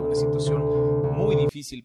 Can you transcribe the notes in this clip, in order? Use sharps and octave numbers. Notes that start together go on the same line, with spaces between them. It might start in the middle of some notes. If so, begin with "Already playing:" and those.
Already playing: D2
C3
D2
C3
D2
C3